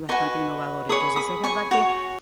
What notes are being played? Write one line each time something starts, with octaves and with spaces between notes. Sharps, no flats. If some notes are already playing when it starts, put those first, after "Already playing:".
F#4 B4 D#5 G#5 C#6
G#4 C#5 B5 D#6
B5 D#6
G#5 C#6
F#4 C#5